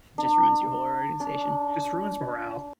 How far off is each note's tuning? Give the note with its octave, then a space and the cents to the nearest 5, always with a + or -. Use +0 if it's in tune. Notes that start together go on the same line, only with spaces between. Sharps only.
D4 +40
D4 -30